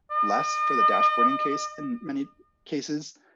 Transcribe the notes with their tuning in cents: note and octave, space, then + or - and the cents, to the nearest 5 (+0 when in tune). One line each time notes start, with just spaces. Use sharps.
D#5 -40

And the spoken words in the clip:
less for the dashboarding case in many cases,